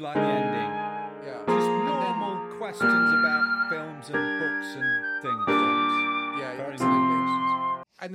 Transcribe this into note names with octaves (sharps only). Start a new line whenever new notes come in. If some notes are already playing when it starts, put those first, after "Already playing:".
D3 G#3 D#4 A#4 G#5
F3 A#3 F4 G#4 A#5
A#2 G3 A#3 F6
G3 D4 G4 A#4 G#6
G#6
G6
D#6
D#6
A#2 G3 D4 G4 A#4 D6
C3 F3 C4 F4 C6